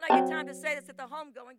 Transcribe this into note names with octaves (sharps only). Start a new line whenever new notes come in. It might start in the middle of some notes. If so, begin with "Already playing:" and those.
F#3 C4 A5